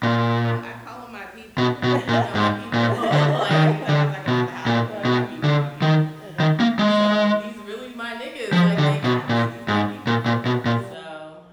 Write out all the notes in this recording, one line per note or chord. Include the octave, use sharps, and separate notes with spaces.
A#2
B2
B2
A#2
G#2
A#2
D3
D#3
D3
B2
A#2
B2
D3
D#3
D#3
A#3
G#3
F3
D3
B2
A#2
G#2
A#2
A#2
B2
A#2